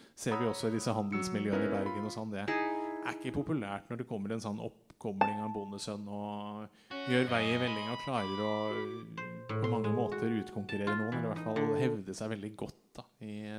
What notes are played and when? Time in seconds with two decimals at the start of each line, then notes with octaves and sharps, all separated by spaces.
0.31 C#5 F#5 A#5 B5 D#6 E6
1.12 F#3 E6 C#7
1.53 B3 C#4 D#4 E4 A#4 B4
1.86 F4 B5
2.48 D#4 E4 G#4
5.21 A5
6.91 C#4 F#4 F#6
7.27 F#2 D#5 G#5
7.67 B5 C6
8.18 B5 D6
8.70 F#4
9.17 C5
9.49 A2
9.64 C6
9.84 G#3
10.12 F#4
10.69 A5
10.87 F4
11.12 E3
11.36 D#4
11.56 D3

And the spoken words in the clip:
ser vi også i disse handelsmiljøene i Bergen. og sånn, Det er ikke populært når det kommer en sånn oppkobling av en bondesønn og gjør vei i vellinga og klarer å på mange måter utkonkurrere noen, eller i hvert fall hevde seg veldig godt da, i